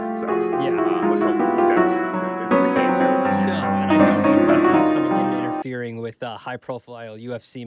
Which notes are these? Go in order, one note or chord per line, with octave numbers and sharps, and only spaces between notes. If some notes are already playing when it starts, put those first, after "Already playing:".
Already playing: A3 F4 G4
F3 F#4 G#4
F4 G4
F3
E4 F#4
G#3 D#4 F4
E4 F#4
B3 F4 G4
F4 G4
F#3 E4 F#4
F#3
F#3 B3 C#4
C4
F#3
C4
G2
G2
D#4
G#2 C4 D4
C#4 D#4
F3
D4 E4
F#4
D#3 D#4 F4
G3